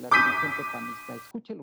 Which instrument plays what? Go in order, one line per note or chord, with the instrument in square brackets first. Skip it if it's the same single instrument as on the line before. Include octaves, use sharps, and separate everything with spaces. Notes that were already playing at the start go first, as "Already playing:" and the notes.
[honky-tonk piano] D6 G6 B6 D#7